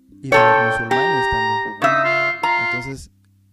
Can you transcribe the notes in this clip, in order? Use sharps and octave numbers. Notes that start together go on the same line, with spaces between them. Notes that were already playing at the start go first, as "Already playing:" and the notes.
A#2 A4 C#5 G5
G4 A#5
C#3 D#4 E5
F4
F4 A#5